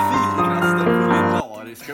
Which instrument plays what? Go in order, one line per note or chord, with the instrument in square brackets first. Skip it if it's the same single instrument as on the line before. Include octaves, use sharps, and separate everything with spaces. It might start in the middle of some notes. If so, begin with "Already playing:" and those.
Already playing: [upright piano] G2 A#5
G2 C6
F3 D#6
F3 F6
A#3
G2